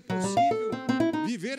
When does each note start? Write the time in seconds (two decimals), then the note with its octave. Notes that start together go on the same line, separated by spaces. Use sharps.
0.10 F#3
0.24 G3
0.37 F5
0.51 A4
0.72 C4
0.89 C4
1.00 E4
1.13 D#4